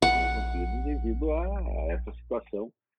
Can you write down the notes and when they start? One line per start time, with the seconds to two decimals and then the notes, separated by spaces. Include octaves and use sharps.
0.02 A#1 F#5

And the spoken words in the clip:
Não cumpridos devido a, a, essa situação